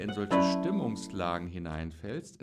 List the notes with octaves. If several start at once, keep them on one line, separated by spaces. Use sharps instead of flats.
F#5
F#3 A3 C#4 E4 B4 D5